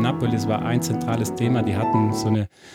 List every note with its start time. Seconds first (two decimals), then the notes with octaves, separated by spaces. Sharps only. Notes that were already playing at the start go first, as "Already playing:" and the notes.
Already playing: C#3 E3 C#6
0.09 F#2
0.26 B3
0.43 F#2
0.60 E3
0.76 F#2
0.93 B3
1.10 F#2
1.27 F#3
1.43 A2
1.60 B3
1.77 E4
1.82 A5
1.93 F#3 B5
2.10 A2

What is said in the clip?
Napolis war ein zentrales Thema. Die hatten so eine